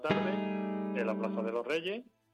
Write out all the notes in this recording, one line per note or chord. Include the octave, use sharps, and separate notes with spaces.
G3 A3 D#4 G#4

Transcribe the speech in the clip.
tarde en la Plaza de los Reyes,